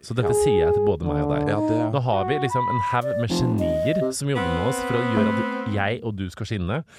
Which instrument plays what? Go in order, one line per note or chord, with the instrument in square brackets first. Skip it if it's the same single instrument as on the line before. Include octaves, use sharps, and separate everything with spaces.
[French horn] G#4
D3
D#4
[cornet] F#4
B5
[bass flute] D5
[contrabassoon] F1 [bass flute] F3
[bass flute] D#5
[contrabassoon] C3
[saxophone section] B3 C4
[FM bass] A3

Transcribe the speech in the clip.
Så dette Ja. sier jeg til både meg og deg. Ja, det er Nå har vi liksom en haug med genier som jobber med oss for å gjøre at jeg og du skal skinne.